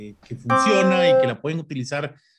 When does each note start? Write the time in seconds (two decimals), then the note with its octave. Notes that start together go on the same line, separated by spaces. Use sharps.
0.50 C4 D6
0.96 C5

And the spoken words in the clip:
funciona y que la pueden utilizar